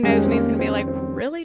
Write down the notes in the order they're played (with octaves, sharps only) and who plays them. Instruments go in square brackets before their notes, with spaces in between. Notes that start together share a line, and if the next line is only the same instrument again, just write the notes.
[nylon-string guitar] F2 D#3 G3 C#4 G4 [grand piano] G#3
[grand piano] C4
A#3
C4
C4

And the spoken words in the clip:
knows me is going to be like, "Really,